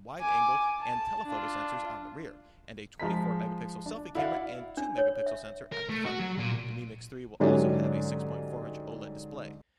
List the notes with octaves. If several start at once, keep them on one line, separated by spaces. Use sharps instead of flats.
G#5 D6
A5
D4 F4
F3 G#3 A#5 B6
D4
E4 F#4 D5 F5 F#5
D4
C#5
E5
A#4
A3
F#4
F#3
A#2
G#2 D3 F#3 C#4 D4 G4